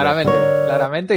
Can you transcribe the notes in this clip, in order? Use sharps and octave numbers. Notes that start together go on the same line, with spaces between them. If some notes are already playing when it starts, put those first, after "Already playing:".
D3 A#4 C#5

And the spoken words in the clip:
Claramente, claramente.